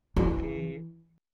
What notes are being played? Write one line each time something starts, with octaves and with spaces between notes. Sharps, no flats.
E3